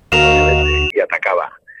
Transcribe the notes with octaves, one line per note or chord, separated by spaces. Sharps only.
D2 F#4 A#4 D#5 F5 E7 F7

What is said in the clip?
obviamente, y atacaba.